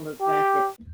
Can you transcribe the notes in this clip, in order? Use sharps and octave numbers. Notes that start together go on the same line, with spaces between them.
G4